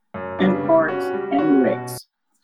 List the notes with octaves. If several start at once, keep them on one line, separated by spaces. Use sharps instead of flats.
F#2
C#3 G3 B3 D4
G3
C#4 F#4
G3
C#4 F#4
B2